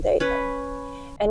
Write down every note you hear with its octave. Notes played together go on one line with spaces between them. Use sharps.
C#4 B4